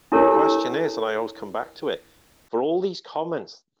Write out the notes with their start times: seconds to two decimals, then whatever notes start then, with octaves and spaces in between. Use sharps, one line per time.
0.12 D4 E4 G4 A4 A#4 C#5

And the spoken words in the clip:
the question is, and I always come back to it, for all these comments